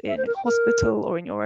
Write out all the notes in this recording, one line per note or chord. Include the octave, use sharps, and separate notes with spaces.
E5
C5
A#4
G5
A#4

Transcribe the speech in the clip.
in a hospital or in your